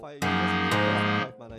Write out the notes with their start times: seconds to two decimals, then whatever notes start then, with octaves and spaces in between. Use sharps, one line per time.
0.22 F#2 F3 A#3 D#4 G#4
0.72 G#2